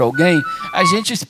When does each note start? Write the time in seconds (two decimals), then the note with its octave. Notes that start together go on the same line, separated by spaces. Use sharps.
0.14 F#6
0.29 F#6
0.44 E6
0.60 D6
0.75 C#6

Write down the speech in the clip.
alguém, a gente